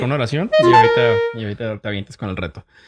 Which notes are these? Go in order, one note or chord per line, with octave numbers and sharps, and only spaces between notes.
D#5
F4
A5
A#4